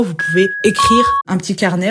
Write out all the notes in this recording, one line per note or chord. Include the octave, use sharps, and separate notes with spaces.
G#6
C#6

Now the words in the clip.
Vous pouvez écrire un petit carnet.